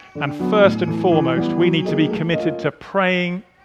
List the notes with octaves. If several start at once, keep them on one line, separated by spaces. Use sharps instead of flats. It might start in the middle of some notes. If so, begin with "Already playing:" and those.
D3
F#3 B3
A2
E3 A3
E3
G3 B3
F#3
A#3 D#4 G#4
A3
C#4 F4 A#4 D#5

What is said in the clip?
and first and foremost, we need to be committed to praying